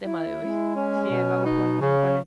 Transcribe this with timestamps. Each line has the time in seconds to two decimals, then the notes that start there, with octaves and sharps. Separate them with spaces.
0.06 E4
0.41 G#3
0.76 C#4
1.10 B2
1.45 D#4
1.80 C#3